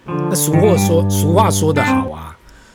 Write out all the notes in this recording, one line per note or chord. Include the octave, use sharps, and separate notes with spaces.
D3 F3
G2 D#3
F3
G3
D4
C4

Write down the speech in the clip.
那俗话说，俗话说得好啊，